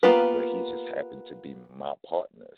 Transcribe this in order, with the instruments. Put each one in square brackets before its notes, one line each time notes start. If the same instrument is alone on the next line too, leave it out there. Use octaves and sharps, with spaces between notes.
[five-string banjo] A#3 B3 F4 G4 B4